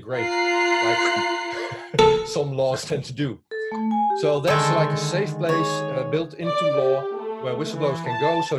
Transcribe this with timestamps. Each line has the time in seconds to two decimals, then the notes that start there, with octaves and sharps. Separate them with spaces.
0.14 F4 A#5 F#6 C7
1.99 A4
3.51 A4
3.72 A3
3.91 G#5
4.10 G4
4.47 D3 D#3 G#3 A4 G5 A5 E6
5.49 D#4 G#4 C#5
6.46 D5
6.80 G4
7.16 A3
7.70 E3
8.08 A5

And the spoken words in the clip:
great, like some laws tend to do. So that's like a safe place uh, built into law where whistleblowers can go so